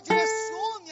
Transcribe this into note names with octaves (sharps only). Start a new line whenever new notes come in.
A4